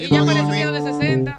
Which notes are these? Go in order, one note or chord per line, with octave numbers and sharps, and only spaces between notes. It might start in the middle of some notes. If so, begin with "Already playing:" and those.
D3
D3
C3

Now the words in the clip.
Yo Y ya tuve que dormir. de 60.